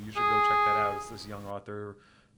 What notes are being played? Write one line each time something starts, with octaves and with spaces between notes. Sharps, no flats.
G#4